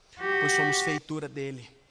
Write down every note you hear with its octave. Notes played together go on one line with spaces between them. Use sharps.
F#4 G4